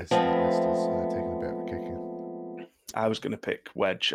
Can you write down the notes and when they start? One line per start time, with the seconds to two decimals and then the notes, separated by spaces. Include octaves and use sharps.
0.11 F3 G#3 A3 B3 C4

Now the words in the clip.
list that list is uh, taking a bit of a kicking. I was going to pick Wedge.